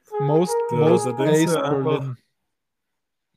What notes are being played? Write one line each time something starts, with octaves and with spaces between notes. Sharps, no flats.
G#4
A#4
G#4
D#4
C#4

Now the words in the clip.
Most, Da, most da denkst du einfach, Berlin.